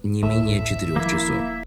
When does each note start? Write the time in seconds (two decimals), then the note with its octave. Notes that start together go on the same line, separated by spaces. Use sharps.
0.23 A1 D2 A2 E5
0.96 D#3 F3 A#3 E4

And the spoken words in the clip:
не менее 4 часов.